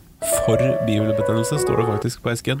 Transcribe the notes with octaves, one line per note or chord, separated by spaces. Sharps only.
E5
D5
C#5
D5
C#5
B4
F#4
G#4
A4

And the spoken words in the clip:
For bihulebetennelse står det faktisk på esken.